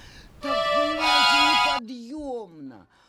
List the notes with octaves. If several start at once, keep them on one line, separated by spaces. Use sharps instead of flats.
D5 E5
F5 F#5 G#5 B5 D#6 F6